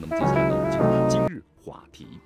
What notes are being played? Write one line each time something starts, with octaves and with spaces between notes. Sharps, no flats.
E4
C#2 C#3 F#3 C#4
E4
D#4
E4
C2 C3 F#3 A3 C4 D#4